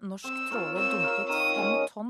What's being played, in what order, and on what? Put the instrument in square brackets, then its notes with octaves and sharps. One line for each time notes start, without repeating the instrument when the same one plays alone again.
[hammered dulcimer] C4 [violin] E6
[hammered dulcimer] F4 A#4 C#5
[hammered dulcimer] C4 [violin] E6
[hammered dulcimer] F4 A#4 C#5
[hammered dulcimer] D#3 [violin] D#6
[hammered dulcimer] G#3 C#4